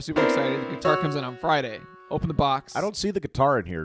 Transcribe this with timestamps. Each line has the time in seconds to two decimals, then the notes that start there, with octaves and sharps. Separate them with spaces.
0.16 B3 C4 D4 E4 A#4 C5
0.85 F#4 C#5 E6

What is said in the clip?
Super excited. The guitar comes in on Friday. Open the box. I don't see the guitar in here.